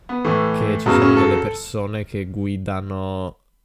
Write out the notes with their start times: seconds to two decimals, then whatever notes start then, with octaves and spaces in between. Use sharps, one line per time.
0.09 B3
0.24 A2 E3 A3
0.86 F#2 C#3 F#3 B3
1.02 C#4
1.17 A4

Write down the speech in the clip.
che ci sono delle persone che guidano